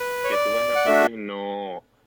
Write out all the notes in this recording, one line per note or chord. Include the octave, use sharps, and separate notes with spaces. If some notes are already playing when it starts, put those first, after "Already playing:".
Already playing: B4
C#5
D5
F#5
A3 D4 F#4 E5